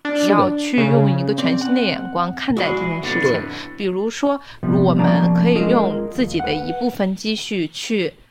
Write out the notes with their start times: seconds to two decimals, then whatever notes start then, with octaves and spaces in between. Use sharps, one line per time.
0.05 D4
0.78 C#3
1.38 C4 D5
1.61 F#5
2.57 G#3 E4 F#4 G#4 D5
3.03 F2 A2 D3 B3 D4
4.63 C3 F3 G3 B3
4.98 F3 A#3 C#4 D5 A5 A#5
5.55 G#3 F4 G#4 A#4
6.15 D#2
6.40 B4 F#5